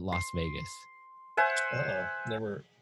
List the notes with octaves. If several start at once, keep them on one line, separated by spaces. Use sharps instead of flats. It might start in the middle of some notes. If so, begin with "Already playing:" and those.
C6
C5 E5 F#5 G#5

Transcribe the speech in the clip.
Las Vegas. uh oh never